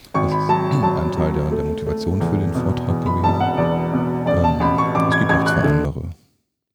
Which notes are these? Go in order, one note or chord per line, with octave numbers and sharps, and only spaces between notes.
G#1 C#6
B5
F#3 A5
F#3 A5
F#3
A3
A3
E2
B2
E2
B5
E1 A5
F#5
E2 D5
B2
A1 D5
A5
A1 B5
C#6
A1 D6
G#6
A1 G#6
F#6
D3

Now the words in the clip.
Das ist ein Teil der, der Motivation für den Vortrag gewesen. Ähm, es gibt noch zwei andere.